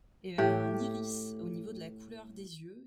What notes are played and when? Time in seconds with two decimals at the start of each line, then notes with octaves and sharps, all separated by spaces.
0.38 A2 G4